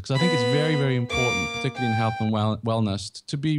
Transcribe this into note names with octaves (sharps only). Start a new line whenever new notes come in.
B3 B5
A#3 D6
G5